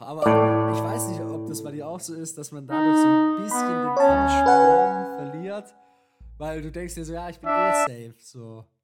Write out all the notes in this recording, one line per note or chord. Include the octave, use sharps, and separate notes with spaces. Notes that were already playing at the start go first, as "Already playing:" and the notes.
A2 D5
D#4
B3 B5
C#4 C#5 A5
D2
B4 F#5 G#5
A1
D4 E5